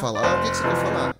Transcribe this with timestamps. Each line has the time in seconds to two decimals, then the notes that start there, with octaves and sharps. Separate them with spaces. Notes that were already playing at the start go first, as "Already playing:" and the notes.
0.15 D5
0.23 F1 C5
0.64 F2 C3 E3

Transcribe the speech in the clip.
falar? O que, que você quer falar?